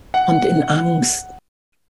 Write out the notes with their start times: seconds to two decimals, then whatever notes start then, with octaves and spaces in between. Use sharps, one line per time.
0.14 F#5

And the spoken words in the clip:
und in Angst